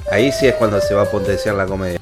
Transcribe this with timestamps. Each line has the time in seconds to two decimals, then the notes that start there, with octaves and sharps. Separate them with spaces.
0.06 D5
0.13 D#5
0.21 E5
0.38 E5
0.46 D#5
0.73 D5
0.99 C#5
1.18 B4
1.26 C5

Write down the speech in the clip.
Ahí sí es cuando se va a potenciar la comedia.